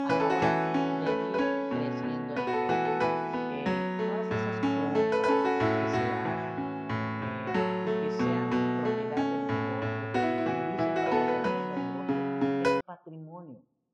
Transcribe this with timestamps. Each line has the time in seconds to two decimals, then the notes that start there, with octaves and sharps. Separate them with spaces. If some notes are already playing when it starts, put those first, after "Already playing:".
Already playing: C#4
0.09 E3 B4
0.20 A4
0.30 F#4
0.39 E3 A4
0.74 C#4
1.06 A3 B4
1.34 B4
1.38 C#4 C#5
1.71 B2
2.03 B2
2.36 B3 B4
2.47 F#4
2.53 A4
2.69 E3 F#4
2.85 A4
3.00 E3 B4
3.33 B3
3.66 F#3
3.99 A3
4.31 A2
4.63 C#4
4.95 A3 A4
5.12 B4
5.24 B4
5.28 C#4 A4
5.45 F#4
5.60 A2 E4
5.93 A2 F#4
6.25 E3
6.58 C#4
6.89 A2
7.22 A2
7.47 F#4
7.54 F#3 A4
7.87 A3
8.19 B2
8.51 B2
8.85 A3
9.17 C#4
9.49 A2
9.82 A2
10.14 B3 F#4
10.22 E4
10.38 E4
10.46 E3 F#4
10.78 E3 E4
10.96 F#4
11.06 B4
11.11 B3 A4
11.28 B4
11.44 F#3 B4
11.76 C#4
12.09 C#3
12.41 C#3
12.65 B4